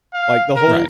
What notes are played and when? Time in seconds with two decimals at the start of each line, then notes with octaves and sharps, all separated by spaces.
0.14 F5
0.56 A#4